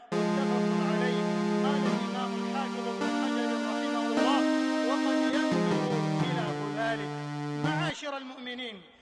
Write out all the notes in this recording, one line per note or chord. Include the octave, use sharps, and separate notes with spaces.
F3 G#3
G3 A#3
A#3 D4
C4 D#4
C4 D#4
F3 G#3
D#3 G3
D#3 G3
D3 F3
D3
D#3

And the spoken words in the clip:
متفق عليه. قال الإمام الحافظ ابن حجر رحمه الله وقد يندر خلاف ذلك معاشر المؤمنين